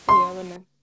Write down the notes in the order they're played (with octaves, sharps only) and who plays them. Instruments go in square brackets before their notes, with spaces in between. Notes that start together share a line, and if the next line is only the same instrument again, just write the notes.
[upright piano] C6